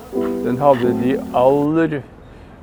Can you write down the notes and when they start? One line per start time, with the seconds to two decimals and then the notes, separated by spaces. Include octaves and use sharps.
0.12 G3 B3 E4
0.83 F#3 A3 C4 F#4